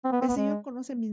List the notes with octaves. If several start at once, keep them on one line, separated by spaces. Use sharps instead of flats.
C4
B3
C4
B3
G#3